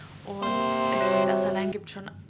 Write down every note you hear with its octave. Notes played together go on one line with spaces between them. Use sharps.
C2 C3 A#3 C5
G3 F#4 C#5 E5